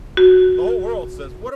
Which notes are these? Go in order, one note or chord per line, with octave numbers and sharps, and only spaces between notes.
F#4